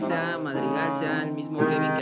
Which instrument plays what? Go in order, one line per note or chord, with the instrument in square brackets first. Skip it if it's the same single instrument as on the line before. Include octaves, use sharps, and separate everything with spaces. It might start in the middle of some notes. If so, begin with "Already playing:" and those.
[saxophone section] C3 [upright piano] E3 C4 D#4
[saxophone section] C#3
C3
[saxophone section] C#3 [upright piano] E3 A3 D#4
[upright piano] E3 C4 D#4
[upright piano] C3 E3 G#3 D#4 [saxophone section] D#3